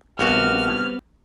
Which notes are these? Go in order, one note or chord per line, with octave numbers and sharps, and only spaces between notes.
A#1 G3 B3 C4 F#4 F6